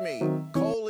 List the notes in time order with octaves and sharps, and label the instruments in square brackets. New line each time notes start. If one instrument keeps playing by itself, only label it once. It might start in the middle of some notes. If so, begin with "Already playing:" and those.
Already playing: [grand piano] E5
[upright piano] D#3 F#3 C4
[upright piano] C3 E3 [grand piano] C#5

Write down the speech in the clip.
me. Coal